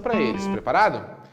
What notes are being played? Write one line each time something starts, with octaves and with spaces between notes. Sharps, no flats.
A3
G3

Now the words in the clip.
para eles. Preparado?